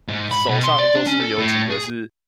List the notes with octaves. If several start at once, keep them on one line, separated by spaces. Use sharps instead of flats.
G#2
B5
B2
C6
D5
D4
C#4
A4
A2
G#4